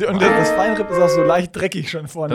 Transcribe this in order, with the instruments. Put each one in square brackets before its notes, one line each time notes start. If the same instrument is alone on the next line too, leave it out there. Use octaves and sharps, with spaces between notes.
[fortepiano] A#3 A4 [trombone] D#4 [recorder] D#5
[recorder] F#4 [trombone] C5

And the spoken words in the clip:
Und das, das Feinripp ist auch so leicht dreckig schon vorne.